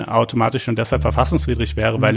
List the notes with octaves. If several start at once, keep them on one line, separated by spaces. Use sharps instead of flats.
D2
C3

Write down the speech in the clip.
automatisch schon deshalb verfassungswidrig wäre, weil